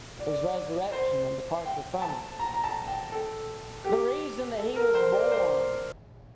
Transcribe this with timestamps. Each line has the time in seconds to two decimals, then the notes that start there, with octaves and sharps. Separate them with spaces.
0.19 D5
0.92 C5
1.66 G5
2.02 A5
2.39 A#5
2.54 A#5
2.64 A5
2.87 G5
3.12 A4
3.85 G4
4.59 A4
4.76 A#4
4.94 C5
5.14 D5
5.31 C5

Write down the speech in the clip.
his resurrection and departure from it. The reason that he was born